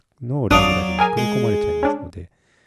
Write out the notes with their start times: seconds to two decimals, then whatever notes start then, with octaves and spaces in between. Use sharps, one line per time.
0.51 G#1 F#3 D4 D5 F5 D#6
0.99 G#4 A#4 G#5
1.17 G#3
1.83 C#4 D4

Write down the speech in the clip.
のライブラリに組み込まれちゃいますので、